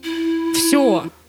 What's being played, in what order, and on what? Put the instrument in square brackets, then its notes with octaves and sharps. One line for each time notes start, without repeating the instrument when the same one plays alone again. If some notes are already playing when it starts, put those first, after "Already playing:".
[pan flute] E4